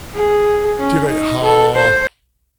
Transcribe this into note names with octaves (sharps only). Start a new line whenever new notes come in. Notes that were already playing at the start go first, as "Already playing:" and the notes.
G#4
C#4
D#4
A4
C5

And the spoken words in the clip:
תראה, ה...